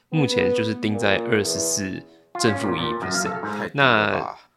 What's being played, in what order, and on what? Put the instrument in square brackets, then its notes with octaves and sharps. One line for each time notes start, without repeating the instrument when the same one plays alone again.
[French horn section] B3
A#2
E2
[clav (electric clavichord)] F4
C#4
A#2
A#2
F#2
F5
A4
G#2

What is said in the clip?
目前就是定在二十四正负一 percent。那